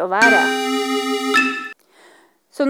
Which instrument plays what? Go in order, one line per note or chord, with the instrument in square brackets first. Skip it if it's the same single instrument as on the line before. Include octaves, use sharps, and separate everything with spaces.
[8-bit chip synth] C4 G#4 [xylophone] G6 D7
[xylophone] E6 A6 E7